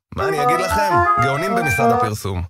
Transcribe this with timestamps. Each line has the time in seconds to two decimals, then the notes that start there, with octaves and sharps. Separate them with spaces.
0.20 G4
0.37 B3
0.54 E5
0.70 D4
0.90 F4
1.05 G#4
1.18 F5
1.33 E5
1.48 A#3
1.61 G5
1.77 A#3
1.91 B3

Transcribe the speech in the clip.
מה אני אגיד לכם? גאונים במשרד הפרסום.